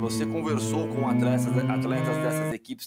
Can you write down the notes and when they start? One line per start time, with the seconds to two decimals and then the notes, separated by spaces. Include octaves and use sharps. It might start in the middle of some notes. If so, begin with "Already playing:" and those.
Already playing: A2
0.45 A2
0.93 B2
1.43 C3
1.93 D#3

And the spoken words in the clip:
Você conversou com atletas, atletas dessas equipes